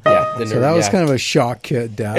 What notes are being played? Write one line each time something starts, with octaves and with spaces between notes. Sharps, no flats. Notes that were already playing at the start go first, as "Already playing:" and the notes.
D#5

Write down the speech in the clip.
Yeah, the so nerd- that was yeah. kind of a shock kid death.